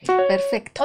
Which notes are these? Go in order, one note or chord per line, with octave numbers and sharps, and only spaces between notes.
F#4
C#5